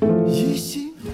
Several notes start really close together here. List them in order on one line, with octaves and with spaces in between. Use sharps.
A3 E3 F3